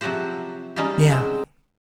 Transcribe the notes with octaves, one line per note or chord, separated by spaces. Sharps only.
C3 F3 F#3 F#4 G4 C5
G3 C#4 D#4 F4 G4
F#3 G#3 C4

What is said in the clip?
Yeah.